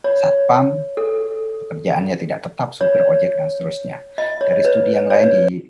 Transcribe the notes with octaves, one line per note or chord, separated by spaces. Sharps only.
C#5
A4
C#5
D#5
C#5
B4
C#5
B4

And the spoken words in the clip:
satpam, pekerjaannya tidak tetap, supir ojek dan seterusnya. Dari studi yang lain di